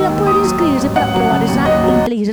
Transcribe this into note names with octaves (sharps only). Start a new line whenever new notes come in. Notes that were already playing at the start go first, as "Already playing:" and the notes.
Already playing: D#3 G#3 E6
D#2
D#2 D#6
F#3
G#2
A1
A1 F#5
F#3
C#3
D#2
D#2 D#5
F#3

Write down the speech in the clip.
va a poder inscribirse para probar esa inteligencia